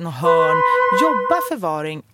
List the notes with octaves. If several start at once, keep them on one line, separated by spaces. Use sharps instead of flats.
B4 C6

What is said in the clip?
något hörn. Jobba förvaring